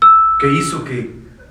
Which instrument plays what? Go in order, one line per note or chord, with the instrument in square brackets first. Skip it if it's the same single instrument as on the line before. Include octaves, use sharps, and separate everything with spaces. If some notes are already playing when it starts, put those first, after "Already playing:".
[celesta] E6